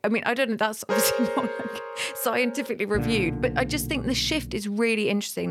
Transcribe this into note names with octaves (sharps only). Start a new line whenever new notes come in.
G#4 A#4 C5 C#5 A#5
B1 A#2 D3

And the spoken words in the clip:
I mean, I don't know. That's obviously not like scientifically reviewed, but I just think the shift is really interesting.